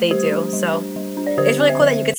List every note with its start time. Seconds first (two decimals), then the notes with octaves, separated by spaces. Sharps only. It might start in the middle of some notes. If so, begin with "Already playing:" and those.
Already playing: A3
0.10 G3 G4 C5
0.32 D4
0.53 G3
0.74 D4
0.96 G3
1.17 D4
1.27 D5
1.38 D3 G4 C5
1.59 C4
1.69 C5 E5
1.80 D3